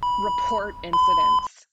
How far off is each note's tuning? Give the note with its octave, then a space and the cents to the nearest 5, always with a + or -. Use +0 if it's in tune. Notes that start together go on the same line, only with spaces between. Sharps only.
B5 -10
B5 +40